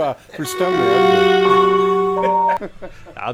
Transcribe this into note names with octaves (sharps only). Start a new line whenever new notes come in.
F#4
F#3 F4 G4 F#5
C#6
D5 A#5